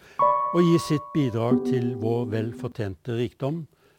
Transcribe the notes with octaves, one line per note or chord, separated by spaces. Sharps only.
D5 B5 C#6
B3 G4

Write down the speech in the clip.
og gi sitt bidrag til vår vel fortjente rikdom,